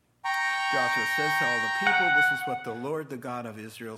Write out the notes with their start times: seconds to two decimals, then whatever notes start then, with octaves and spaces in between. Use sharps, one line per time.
0.25 G5 A#5 C#6
1.87 F#5